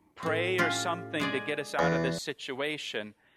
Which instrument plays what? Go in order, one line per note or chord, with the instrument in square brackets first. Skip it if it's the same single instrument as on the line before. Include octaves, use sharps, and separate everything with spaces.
[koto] A2 C4
C#4 F4 G4
G#3 G#4 D5
[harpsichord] E2